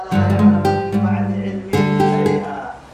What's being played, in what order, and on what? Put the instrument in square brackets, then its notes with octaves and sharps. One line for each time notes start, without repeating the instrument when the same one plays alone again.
[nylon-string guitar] G2 D3 F3 G3
G3
G#3
G4
G#2 G3
D2 D3 G3 G#4
G4
G#4